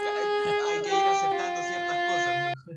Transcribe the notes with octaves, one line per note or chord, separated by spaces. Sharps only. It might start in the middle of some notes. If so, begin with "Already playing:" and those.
Already playing: G#4
G4
F4